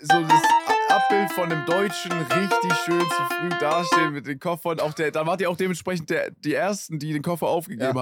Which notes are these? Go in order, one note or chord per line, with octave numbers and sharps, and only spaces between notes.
D5 G5
E4 A#5
A5
E4 A#5
A4 A5
C5 G5
E4
E4
F4
F4
F4
F4 E5
F4 E5
A#4 F5
F4 F5
C5
C6
F4
F4
F4
C5
F4 C6